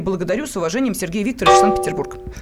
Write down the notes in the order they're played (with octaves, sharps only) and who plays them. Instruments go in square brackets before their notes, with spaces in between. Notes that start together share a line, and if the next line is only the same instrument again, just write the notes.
[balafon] F#4 B4 D5 G5 C#6 D6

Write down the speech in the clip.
Благодарю. С уважением, Сергей Викторович, Санкт-Петербург.